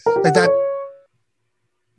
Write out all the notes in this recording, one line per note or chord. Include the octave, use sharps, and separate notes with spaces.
A#4
G4
F#5
A4
C#5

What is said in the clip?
like that,